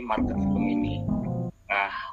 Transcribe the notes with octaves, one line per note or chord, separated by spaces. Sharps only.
C2 F2 B3
F1 C#3 G3
A#3 C#4 D4
G#1
C3 E3 G#3 B3
B2 F3